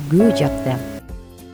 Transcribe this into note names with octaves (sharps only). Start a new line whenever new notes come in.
G#2 G#3 C#4 C#5 E5